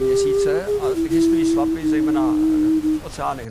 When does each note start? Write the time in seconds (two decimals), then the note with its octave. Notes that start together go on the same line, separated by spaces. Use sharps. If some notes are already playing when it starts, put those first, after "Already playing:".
Already playing: G4
0.66 G#4
0.81 G4
0.95 E4
1.09 E4
1.81 D#4
2.82 D#4